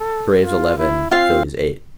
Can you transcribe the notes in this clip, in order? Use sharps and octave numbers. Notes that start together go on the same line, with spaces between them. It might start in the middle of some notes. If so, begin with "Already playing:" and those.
Already playing: A4
F4
E4
C4 F4 F5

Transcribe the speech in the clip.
Braves 11, Phillies 8.